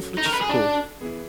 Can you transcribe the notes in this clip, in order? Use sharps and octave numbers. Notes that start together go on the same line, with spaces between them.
D#4
A#4
B4
G#4
D4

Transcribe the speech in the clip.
frutificou.